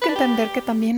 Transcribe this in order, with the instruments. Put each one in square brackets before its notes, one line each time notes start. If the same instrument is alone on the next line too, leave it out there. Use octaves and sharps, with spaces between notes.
[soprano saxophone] B4
D4
G4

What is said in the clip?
que entender que también